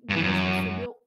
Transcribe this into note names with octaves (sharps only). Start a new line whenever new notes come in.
G2
E3
F#2